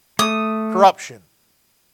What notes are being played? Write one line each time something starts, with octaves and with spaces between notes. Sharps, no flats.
A3 D#6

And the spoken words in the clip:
corruption.